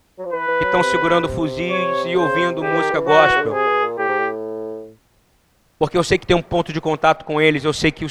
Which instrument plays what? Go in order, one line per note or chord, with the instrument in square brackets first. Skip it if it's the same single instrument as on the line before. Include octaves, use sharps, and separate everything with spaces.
[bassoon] F#3
F3
[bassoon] E3 [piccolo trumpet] B4
[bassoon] E3
F#3
C3
B2
C3
[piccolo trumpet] C#5
[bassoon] C#3 [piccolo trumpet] C5
[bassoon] C3
[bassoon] C#3 [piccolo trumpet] G4
[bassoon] E3
D#3
E3
[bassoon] F#3 [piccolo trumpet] F#4
[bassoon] F3
E3
C#3
D3
[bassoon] C3 [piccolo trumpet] G#4
[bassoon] B2
A#2
[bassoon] A2 [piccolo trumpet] G4
[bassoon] G#2
A2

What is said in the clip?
que estão segurando fuzis e ouvindo música gospel. Porque eu sei que tem um ponto de contato com eles, eu sei que o